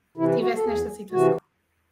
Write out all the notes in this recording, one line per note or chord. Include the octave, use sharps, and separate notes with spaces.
C3 E3 E4
F#4
A4
E2 G#4
C3 E3 F#4